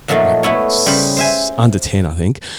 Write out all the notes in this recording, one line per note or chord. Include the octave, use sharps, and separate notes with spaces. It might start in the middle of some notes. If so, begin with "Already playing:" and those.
A#2 F3 F#3 A3 A#3 D#4
A3 B3 E4 C#5
C#3 G3 C5 B5
C5 E5 G#5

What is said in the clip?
like under 10, I think.